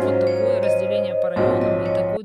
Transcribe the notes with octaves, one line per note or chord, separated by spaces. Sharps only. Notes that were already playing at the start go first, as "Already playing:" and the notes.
Already playing: G#2 F#3 C#4 F4 C5
C#5
D#5
A#1 G#2 F3 C4 F#4 C#5
D#5
C#5